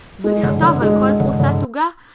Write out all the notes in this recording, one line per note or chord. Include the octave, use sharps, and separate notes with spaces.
G#3
D3
D3
G#3
G#3
D3
D3